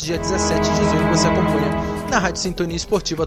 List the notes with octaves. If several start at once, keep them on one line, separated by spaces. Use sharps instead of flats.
E2 D#3 G#3 E4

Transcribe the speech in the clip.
dia 17 e 18 você acompanha na Rádio Sintonia Esportiva